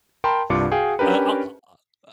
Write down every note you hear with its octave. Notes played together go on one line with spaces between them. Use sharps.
A#4 G5 A5 B5 C6
C2 G2 D4 F4 D6 C#7
F#4 G#4 F5 G5
C#4 D4 G4 A#4 B4